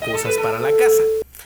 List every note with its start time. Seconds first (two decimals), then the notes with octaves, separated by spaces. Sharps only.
0.02 D#5
0.14 A4
0.26 B4
0.37 A4